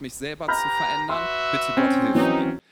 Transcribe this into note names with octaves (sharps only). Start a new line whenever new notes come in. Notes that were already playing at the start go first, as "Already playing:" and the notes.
G4 B4 A#5 B5 F6 G6
F#4 B4 E5 C6
C4 C#4
E3 F#3 D#4